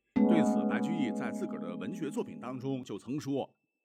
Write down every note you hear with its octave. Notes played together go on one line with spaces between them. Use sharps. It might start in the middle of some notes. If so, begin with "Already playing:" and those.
G#3 A3 B3 C#4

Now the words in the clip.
对此，白居易在自个儿的文学作品当中就曾说